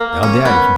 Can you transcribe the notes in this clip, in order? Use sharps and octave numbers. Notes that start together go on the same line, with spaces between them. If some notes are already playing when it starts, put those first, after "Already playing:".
Already playing: A#3
C#4
B3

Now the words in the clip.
Ja, Det er liksom